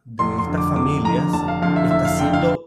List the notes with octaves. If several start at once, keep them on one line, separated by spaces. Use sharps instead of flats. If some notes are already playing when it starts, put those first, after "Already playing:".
F1 C6
C6
F2 D3
D6
F1 D6
F2 D3 A#5
F1 A5
F5
F2 D3 F5
E5
F1 E5
F5
F2 D3 G5
F5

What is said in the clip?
de estas familias está siendo